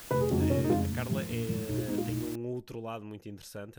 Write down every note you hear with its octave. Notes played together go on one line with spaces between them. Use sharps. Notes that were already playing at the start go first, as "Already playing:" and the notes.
F1 B4
G#4
F2 C#3 G#3 F#4
D#4
F1 C#4
D#4
F2 C#3 G#3 F4
A#1
G#2 F3
A#1
G#2 F3
B1 D#4
F4
A#2 G#3 B3 D#4
F4
B1 D#4